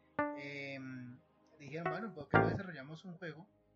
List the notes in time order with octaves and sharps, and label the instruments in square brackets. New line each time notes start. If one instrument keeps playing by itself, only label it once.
[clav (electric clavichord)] D4
F#4 E5
A1 D#3 A#3 F4 G4 F5